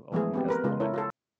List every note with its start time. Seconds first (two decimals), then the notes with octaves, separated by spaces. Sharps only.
0.12 E3 F3 G#3 A3 B3 G#4
0.34 B3 C4 G4
0.48 B3 A#4 B4
0.64 C#3 G#3 F4
0.80 E4 A4 A#4 C#5
0.94 F4 A4